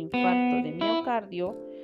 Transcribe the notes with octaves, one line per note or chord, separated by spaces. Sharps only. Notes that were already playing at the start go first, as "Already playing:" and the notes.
B3
E4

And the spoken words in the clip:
infarto de miocardio,